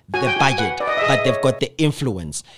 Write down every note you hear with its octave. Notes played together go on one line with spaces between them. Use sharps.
F#4 G#5
G5
F#4 G#5
B4 F#5
B4 D5
D#5
E5
G#4 D#5
C#5